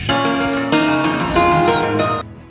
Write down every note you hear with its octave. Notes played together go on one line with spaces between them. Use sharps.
A#2 C#4
A#3
A#3
A#2
A#3 D#4
C#3
F2 D#4
F2
G#3 F4
D#3
G#2 A#4
G#2
A#2 D#5